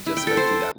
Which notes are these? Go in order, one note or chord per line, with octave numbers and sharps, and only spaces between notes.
E4
G5
A4
C5